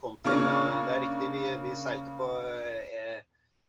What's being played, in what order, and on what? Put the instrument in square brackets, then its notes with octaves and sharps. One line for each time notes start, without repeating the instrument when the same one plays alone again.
[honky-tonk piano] C#3 A#3 D4 C#5 C#6 F6